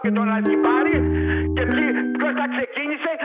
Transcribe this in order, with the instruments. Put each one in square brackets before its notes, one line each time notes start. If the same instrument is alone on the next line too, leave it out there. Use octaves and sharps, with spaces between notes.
[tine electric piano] G#3
[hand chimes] D#4 G4 [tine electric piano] A#4
[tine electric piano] F4 F#5 D#6
E2
B3 G6